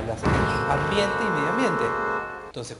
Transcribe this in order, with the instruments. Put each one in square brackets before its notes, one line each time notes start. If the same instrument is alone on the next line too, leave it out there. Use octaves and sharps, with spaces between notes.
[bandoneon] C#3 G#3 A#3 F#4 A4 C5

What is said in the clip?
las ambiente y medio ambiente. Entonces,